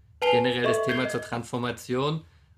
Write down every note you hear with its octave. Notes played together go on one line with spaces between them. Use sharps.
B4 G#5 A5 C7 F7 G7
A4 D#5 E5 C#6
G6 G#6 C7 G7
D#5